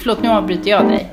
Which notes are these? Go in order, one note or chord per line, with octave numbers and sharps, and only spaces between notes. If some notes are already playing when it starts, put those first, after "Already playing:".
G#2
G3 A3 B3 D#4 G4